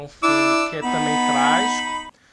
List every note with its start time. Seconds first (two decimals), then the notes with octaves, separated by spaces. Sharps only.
0.23 D4 E4 D6 E6
0.83 B3 D#4 B5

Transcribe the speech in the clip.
um filme que é também trágico,